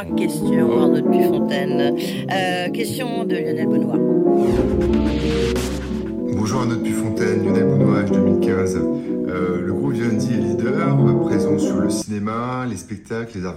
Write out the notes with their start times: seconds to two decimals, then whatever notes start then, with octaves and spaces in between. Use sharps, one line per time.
0.09 E3 A3 D4
0.25 D#3
0.41 G#3 B3
0.56 A#2
0.73 F#3 B3 E4
0.88 D3
1.05 F#3 A3 C#4 F4
1.21 E3
1.36 A3 C4
1.53 F#3
1.69 B3 D4 F4
1.84 E3
2.01 G3 C4
2.16 C3
2.33 F3 A#3 C#4 F4
2.49 D#3
2.65 G#3 C#4 F4
2.81 D#3
2.97 G#3 C4 D#4
3.13 F#3
3.29 A#3 D#4
3.46 B2
3.61 G#3 B3 E4
3.77 D#3
3.93 F#3 B3 D#4
4.09 F3
4.25 G#3 C#4 F4
4.42 B2
4.57 G#3 C4 D#4
4.73 F3
4.89 A3 D4
5.05 D#3
5.22 G3 A#3
5.37 B2
5.53 G3 C4
5.69 D3
5.85 F#3 A3
6.01 A2
6.17 F#3 B3 E4
6.33 F#3
6.50 A3 C#4 E4
6.66 E3
6.81 A3 C#4 E4
6.97 A2
7.13 F#3 A#3
7.29 E3
7.45 G3 A#3 C#4
7.61 C#3
7.77 E3 G3 C4
7.93 D3
8.10 G3 B3
8.26 F3
8.41 A#3 C#4
8.57 F#3
8.74 B3 E4
8.89 D3
9.05 F#3 B3 D#4
9.21 D#3
9.38 G3 C4 F4
9.54 A#2
9.69 F3 G#3 C#4
9.86 F3
10.01 G#3 B3 E4
10.18 C3
10.34 F3 A3 C4 F4
10.50 B2
10.66 G#3 C4
10.82 C#3
10.98 F3 A3 C#4
11.14 E3
11.29 G3 A#3 D#4
11.46 D3
11.61 G3 C4 D#4
11.78 A2